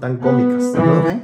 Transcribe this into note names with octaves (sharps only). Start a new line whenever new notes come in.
B3
E3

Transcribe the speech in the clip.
tan cómicas, ¿no? Ok,